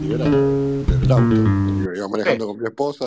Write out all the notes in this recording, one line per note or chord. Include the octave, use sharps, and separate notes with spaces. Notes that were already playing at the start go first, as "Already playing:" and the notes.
Already playing: D#3
D3
C#3
C3
C3
A#2
A2
G2